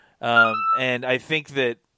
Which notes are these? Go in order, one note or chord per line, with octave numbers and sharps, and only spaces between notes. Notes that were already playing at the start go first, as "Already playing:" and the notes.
F6
D#6
E6